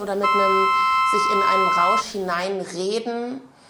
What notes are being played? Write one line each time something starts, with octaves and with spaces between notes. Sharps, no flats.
C6 E6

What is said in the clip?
oder mit einem sich in einen Rausch hineinreden.